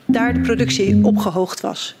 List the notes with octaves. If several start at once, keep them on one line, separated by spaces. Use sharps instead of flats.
C4
E2
C3
G2 G#3